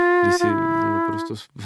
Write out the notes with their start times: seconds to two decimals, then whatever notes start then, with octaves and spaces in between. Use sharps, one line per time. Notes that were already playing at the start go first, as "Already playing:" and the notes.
Already playing: F4
0.39 F4
0.49 E4